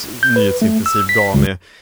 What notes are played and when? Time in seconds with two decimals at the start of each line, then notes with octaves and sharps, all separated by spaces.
0.23 G6
0.36 B4
0.62 A3
0.86 E6
1.09 B6
1.34 C#2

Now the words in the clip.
nyhetsintensiv dag med